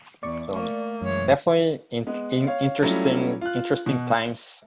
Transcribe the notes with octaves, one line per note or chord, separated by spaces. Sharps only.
E2 D5 C#6
A3 A#3
F#2 E3 G#3 C#5
G#3 B3
C#5 F5
F#3 G3 A3 C#4 E4 F4
F4 F#6
B2